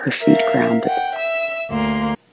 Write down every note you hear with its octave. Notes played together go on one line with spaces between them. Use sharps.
A#4 E5 F5
F#5 G5
E5 E6
D2 A#3 C6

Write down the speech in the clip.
her feet grounded.